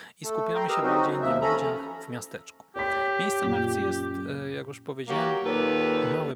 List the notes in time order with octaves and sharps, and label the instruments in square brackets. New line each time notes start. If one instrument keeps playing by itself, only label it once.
[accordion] A3 A4
G5 A#5 C6
G4 A#4 B4 D#5 E6
F#3 C4 C#4 D#4 F#4
D#2 F3 E5
C#4 A4 A#5 B5
[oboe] G4 [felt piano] C#5 B6
[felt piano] F#2 A#2
[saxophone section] F#3 A#3 F#4 G4
D#2 A#2 A4 B4